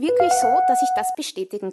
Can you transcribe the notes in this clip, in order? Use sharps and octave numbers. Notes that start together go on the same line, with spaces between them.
B4
F5
F#5
F#5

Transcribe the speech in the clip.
wirklich so, dass ich das bestätigen